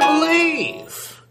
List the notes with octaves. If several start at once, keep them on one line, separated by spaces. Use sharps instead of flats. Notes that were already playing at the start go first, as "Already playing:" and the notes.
E3 F#3 G#5